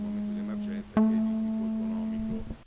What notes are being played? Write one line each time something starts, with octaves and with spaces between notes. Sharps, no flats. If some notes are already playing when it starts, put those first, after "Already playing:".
Already playing: G#3
A3